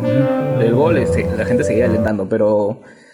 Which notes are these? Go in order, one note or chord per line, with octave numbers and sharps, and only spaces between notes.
D4 C5
C4
C5
D3
B2
C3 B4
A2 D5
C5
F#2 B4
E2
F#2 B4
D5
C5
F#2
D5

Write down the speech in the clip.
Uh -huh. El gol, este, la gente seguía alentando, pero